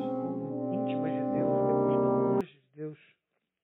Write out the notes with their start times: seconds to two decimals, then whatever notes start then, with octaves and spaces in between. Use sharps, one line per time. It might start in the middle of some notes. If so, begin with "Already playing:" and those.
Already playing: B2 G#3 C4 C#4
0.49 C4 D4
1.30 C#2 C3 D#3 G3 A#3